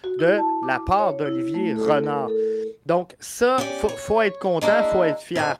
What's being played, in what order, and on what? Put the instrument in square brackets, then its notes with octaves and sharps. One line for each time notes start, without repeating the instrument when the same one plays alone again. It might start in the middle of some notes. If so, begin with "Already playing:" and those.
[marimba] F#4
E4
A5
D6
C#5
E4
A3
A4
A#4
A4
[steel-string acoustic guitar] C#4 G4 D5
C#5
G#3 A#3 D4 E4
F2 G#2 C5 G#5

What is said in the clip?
de la part d'Olivier Renard. Donc, ça, il faut, être content, il faut être fier.